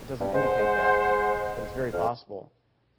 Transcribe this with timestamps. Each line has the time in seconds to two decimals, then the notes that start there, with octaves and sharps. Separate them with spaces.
0.20 G2
0.34 G#3 C5 F#5
0.58 G#3
1.93 F2 F6